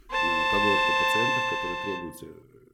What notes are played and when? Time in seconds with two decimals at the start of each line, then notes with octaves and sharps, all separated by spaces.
0.11 C5 A5